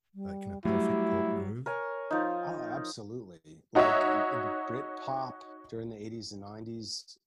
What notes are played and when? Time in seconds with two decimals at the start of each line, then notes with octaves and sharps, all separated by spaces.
0.15 G3
0.65 F#3 G3 A3 E4 G4
1.66 A#4 C#5 G#5
2.11 F3 D#4
3.75 D#4 F#4 C#5 D#5 E5